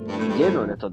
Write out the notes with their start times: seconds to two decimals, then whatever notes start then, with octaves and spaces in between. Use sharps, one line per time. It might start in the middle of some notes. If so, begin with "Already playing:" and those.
Already playing: A#2 F3 A3
0.08 G2
0.18 A2
0.28 G2
0.38 A2 F3 C4 E4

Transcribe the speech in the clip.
lleno en estos